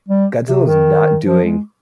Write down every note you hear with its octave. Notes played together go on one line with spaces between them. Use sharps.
G3
C3
D#3
F3
G#3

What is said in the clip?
Godzilla's not doing